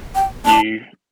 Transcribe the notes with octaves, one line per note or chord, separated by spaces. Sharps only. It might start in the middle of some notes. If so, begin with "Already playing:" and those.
G5
A5